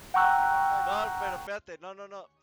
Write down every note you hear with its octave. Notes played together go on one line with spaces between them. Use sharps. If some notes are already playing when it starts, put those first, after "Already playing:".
F#5 G5 A#5 C#6 E6 F#6